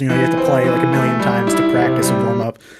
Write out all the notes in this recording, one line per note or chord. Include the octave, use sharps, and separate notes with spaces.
E3
C4
E3
A3
G3
E4
C3
G3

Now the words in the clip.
You know, you have to play like a million times to practice and warm up.